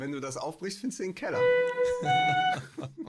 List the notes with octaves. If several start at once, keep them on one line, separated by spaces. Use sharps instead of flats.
B4
F#5